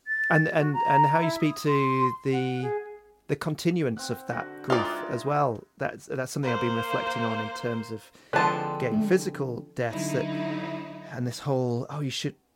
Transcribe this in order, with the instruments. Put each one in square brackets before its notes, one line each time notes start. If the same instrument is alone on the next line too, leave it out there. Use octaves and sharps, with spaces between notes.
[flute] A6
F#4
A#5
E4
D#6
C6
F#5
G#4
[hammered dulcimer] C4 F#5
D3 F#4
[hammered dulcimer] G#3 D#4 E5 [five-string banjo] F4 D5
[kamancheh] A#3 C5
[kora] D3 F3 C4 [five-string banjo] G#3 A5 [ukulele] D4 B4
[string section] D3 F#3 D#4 E4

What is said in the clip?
and and and how you speak to the the continuance of that grief as well. That's that's something I've been reflecting on in terms of getting mm. physical deaths that and this whole oh you should